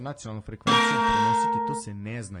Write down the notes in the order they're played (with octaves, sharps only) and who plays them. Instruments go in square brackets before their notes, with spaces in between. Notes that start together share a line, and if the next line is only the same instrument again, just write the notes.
[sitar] A3 A#4